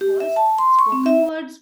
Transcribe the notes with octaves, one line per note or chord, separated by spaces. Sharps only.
G4
E5
A5
C6
C#6
C4
E5